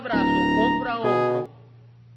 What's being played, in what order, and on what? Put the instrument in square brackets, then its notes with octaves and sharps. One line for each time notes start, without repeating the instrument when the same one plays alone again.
[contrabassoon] D1 [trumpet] A#5
[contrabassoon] B2 [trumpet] G#4